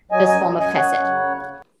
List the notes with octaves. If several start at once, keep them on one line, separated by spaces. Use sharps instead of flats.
F#3 D#5 G#5
F#2 D#5 G#5
F#2
F#2 D#5 G#5
F#2 C#5 F#5
F#2
C#3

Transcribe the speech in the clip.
this form of chesed.